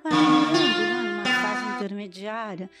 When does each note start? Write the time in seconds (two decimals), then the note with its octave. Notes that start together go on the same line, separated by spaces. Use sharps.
0.11 D3 A#3
0.54 F4
1.25 B3